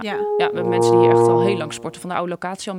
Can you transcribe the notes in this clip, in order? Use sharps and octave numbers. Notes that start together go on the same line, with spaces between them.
G#4
A#2